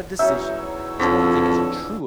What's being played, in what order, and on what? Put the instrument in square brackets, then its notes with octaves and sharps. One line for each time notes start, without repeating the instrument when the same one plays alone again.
[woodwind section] E2 C#5 E6 [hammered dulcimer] F#3 C#4 D#4 [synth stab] E5
[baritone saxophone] F2 [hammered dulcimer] D3 F3 C#4